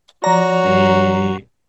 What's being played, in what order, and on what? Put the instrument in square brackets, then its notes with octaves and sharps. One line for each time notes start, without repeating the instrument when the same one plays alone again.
[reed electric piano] F3 D5 [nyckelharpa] F#4 [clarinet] C#5 [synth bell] A#5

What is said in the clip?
eh,